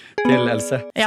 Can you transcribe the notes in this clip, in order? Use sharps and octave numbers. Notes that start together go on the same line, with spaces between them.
G#4
B3
D5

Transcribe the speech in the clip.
Til Else. Ja.